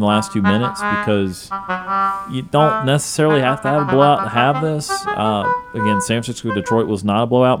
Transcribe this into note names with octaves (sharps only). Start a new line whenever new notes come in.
G3
G#3
G3
G#3
G3
F#3
G3
A3
G#3
A3
G#3
G3
F#3
G3
G3
A3
C4
G4
G#4
A4
B4
B4
C5
B4